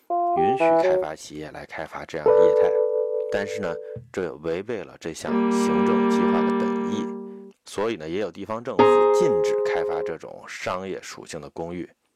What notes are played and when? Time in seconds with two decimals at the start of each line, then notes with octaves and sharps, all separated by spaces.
0.10 F4
0.37 G4
0.60 E3
0.84 F#3
2.26 A4 B4 D5
5.27 G3 A#3
8.79 G#4 C5 A#5